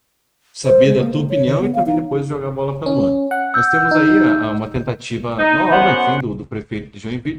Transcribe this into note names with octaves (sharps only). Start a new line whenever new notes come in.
C5
G#3
A#3
D3
C#5
D#3
B3
F5
D#4
C#4
F#5
E6 G6
D#4
D#4
F#2 B3 C5 F#5